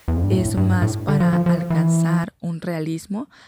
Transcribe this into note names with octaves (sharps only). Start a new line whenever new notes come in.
E2
F2
G2
A2
G2
A2
D3
F3
F3
F3
E3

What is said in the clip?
es más para alcanzar un realismo,